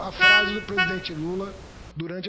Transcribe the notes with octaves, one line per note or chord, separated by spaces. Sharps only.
F#4
F#4